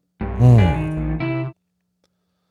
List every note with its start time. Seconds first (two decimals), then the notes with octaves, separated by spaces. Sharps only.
0.21 B1 G2
0.58 D4 G#4
0.74 D#3
0.97 A#1
1.20 C3 E4